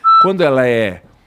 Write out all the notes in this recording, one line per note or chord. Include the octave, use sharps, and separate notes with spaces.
E6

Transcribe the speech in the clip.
quando ela é